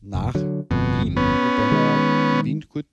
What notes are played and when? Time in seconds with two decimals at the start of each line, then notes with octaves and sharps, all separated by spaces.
0.15 F1
0.35 D3 F#3
0.71 G1 F2 B2
1.17 B3 C#4
1.71 D#3 G#3